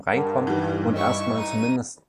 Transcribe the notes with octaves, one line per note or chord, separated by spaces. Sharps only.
G2 A#4 F#5 A5
E3 G3 D#4
E4 D#5 C#6
D#4 D#7